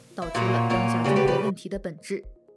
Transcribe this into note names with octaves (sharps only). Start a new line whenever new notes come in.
E4
A#2 A#3 C#4 F#4
A#2 A#3 C#4
C#3 G3 C#4 F#4
G4 B4
B4 D5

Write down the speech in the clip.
道出了当下中国问题的本质。